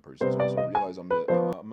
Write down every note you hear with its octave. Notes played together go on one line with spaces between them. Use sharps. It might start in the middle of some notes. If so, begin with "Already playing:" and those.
C3 G3 B3 C5
D5
D#5
G#5
B4
F3 B3 C5